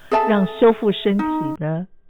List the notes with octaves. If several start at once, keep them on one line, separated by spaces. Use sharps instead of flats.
G#4 A4 E5 A5
D#4